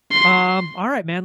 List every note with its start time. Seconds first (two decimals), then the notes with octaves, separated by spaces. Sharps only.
0.11 C6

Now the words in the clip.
Um, all right, man.